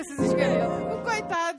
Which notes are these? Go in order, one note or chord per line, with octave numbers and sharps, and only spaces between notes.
D#2 C#3 F3 G#3 C5
C5
C#5
D#5
F5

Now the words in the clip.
esses O esqueletos. coitado